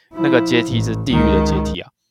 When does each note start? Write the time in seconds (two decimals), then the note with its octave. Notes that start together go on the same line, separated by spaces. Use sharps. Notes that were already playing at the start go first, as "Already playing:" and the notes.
0.14 F3 E4
0.69 A1
1.09 C#2 D#3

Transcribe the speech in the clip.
那个阶梯是地狱的阶梯啊，